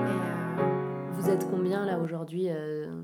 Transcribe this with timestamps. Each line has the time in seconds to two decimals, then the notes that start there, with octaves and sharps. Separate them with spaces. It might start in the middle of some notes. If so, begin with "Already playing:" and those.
Already playing: B2 G#3 C#4
0.57 C#3 F#3 C#4 G#4
1.23 E3 A#3 C#4 F#4
1.90 F#3 A#3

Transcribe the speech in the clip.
Et, Vous êtes combien là aujourd'hui